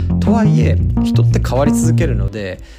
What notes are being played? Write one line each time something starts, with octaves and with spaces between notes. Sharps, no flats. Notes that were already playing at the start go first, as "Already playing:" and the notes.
Already playing: F1
F2
G#3
D#3
F2
A#1
A#3
A#2
A#1
A#1
A#3
A#2
A#1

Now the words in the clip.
とはいえ人って変わり続けるので